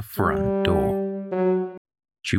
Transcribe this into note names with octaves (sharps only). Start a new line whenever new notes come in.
G3
F#3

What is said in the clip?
front door. She